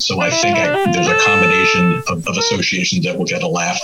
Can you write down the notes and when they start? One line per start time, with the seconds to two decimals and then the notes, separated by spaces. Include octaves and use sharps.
0.20 D4
0.32 E4
0.43 F4
0.54 E4
0.64 D4
0.75 G4
0.86 F4
0.97 F4
1.08 A4
2.38 A#4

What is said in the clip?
So I think I, there's a combination of, of associations that will get a laugh.